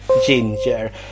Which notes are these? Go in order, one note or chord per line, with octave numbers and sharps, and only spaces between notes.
C5